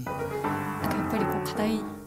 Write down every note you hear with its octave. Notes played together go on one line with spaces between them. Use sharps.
G1 F2 C#3 B4
A#4
G#4
G#1 G2 D3 A4
F1 E2 C3 D#3 G3
F2 D3 F#3 A4
G#1 F#2 D#3 G#3 A#4